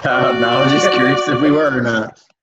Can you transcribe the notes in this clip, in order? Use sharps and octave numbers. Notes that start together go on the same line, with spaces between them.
F#4 D5